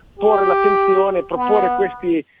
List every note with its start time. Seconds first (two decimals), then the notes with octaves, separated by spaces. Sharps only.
0.19 G4
1.36 B3